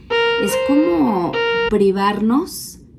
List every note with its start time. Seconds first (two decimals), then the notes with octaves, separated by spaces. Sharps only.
0.10 A#4
0.51 C5
1.33 A#4